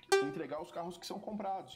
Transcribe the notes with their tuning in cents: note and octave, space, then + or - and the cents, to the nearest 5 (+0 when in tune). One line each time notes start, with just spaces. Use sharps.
G4 +0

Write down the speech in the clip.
entregar os carros que são comprados.